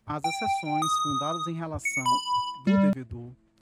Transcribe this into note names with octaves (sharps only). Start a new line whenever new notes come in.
G5
D#6
C#7
B5
G3